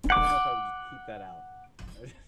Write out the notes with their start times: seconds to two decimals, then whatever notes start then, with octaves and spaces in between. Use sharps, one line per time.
0.10 F#5 D6